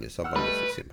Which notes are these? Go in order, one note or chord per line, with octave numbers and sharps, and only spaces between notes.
F#5 E6 F6
G3 A3 B4 D#5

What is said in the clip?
Lissabon, das ist eben